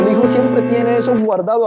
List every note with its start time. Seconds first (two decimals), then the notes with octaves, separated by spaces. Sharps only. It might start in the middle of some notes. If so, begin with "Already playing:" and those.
Already playing: A3 C4
0.23 B2